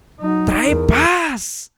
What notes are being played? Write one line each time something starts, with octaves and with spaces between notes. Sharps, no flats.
F#3 D#4
E2 A#4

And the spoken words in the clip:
trae paz.